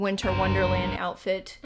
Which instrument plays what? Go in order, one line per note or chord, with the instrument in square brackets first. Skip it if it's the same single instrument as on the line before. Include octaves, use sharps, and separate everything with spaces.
[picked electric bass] F#1 [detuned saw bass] B1 [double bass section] G2 [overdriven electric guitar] A#4 C5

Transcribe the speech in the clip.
winter wonderland outfit.